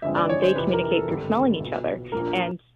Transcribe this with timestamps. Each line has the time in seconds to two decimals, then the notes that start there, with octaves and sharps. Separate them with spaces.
0.02 G2 D3 F3 G#3 C4 E5
0.16 D5
0.29 C#5
0.42 C5
0.55 F2 C3 E3 B4
0.73 A#4
0.91 A4
1.07 G#1 G2 D3 G3
1.60 B1 A#2 F#3 B3
2.12 A#1 A#2 F3 A#3 A#4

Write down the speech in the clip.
Um, they communicate through smelling each other. And